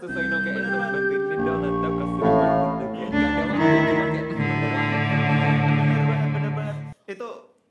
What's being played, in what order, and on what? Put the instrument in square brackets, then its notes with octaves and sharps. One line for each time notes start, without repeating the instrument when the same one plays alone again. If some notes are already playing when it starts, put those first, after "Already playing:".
[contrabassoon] C2 [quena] G6
[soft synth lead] G4
[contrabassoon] A#1 [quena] C#6
[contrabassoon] A1 [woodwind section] A2 [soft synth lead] F5
[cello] D2 D4
D#3 E4
A2 D3